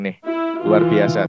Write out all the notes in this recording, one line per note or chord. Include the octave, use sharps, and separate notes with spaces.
E4
E3 F4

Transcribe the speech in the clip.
nih. Luar biasa.